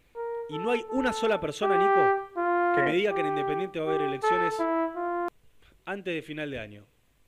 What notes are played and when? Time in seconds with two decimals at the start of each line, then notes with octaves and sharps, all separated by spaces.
0.16 A#4
0.52 A4
0.89 A4
1.63 G4
2.37 F4
3.11 G4
3.86 G4
4.23 A4
4.59 E4
4.96 F4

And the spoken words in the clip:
Y no hay una sola persona, Nico, que me diga que en Independiente va a haber elecciones antes de final de año.